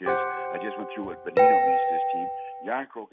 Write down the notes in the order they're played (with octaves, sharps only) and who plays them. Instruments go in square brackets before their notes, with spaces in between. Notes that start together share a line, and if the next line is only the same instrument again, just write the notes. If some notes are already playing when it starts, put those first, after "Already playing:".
[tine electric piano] G4 C5 F#5
[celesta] B4 G5 [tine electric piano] A#6